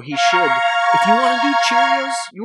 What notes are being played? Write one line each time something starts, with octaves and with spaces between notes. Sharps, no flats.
F5 A#5 C#6 F6 G#6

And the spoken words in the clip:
he should. If you want to do Cheerios, you